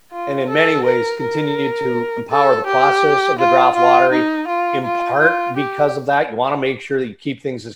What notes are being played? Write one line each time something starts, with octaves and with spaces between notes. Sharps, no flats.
F4
A4
A#4
A#4
A4
G4
F4
F4
D#4
F4
F4
F4
G4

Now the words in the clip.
and in many ways continued to empower the process of the draft lottery. In part because of that, you want to make sure that you keep things as